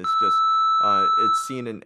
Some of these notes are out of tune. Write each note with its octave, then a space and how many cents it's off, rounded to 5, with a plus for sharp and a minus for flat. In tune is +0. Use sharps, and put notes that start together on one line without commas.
E6 -5